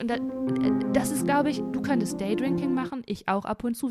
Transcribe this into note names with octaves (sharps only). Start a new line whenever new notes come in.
C4
C4
C3
G#3
C4
C3
F3
C4
G#3
C4
F3
D4
F4
F3
F4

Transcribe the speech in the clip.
Und da, das ist, glaube ich, du könntest Daydrinking machen, ich auch ab und zu.